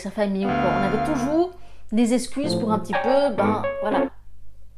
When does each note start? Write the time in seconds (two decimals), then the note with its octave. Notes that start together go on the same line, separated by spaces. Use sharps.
0.45 D2 B3 F5
2.44 A2 F3
2.93 C#5 D5 G5 G#5 A#5
3.38 G#2 B3 A4 C#6 D6
3.64 C#5
3.91 C4 C#4 F4 A4 C5 C#5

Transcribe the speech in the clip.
sa famille ou quoi. On avait toujours des excuses pour un petit peu, ben voilà,